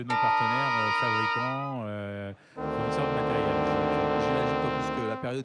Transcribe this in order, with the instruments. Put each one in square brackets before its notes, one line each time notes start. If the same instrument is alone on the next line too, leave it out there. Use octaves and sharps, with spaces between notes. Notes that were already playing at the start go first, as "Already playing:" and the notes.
[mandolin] D4 [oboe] A#4 [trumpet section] B5 D#6
[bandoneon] D2 D#3 [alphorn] D3 [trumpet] C4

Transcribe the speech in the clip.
nos partenaires fabricants, fournisseurs de matériel. Donc, euh. J'imagine qu'en plus que la période